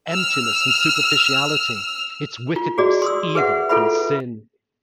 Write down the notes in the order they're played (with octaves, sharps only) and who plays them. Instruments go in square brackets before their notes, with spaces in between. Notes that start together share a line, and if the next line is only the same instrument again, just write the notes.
[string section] E6 F6
[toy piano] F4
F#4 G#4 D5 D#5
C6 D#6 E6
G#4 B4 E5 F#5
F4 A4 B4 E5 B5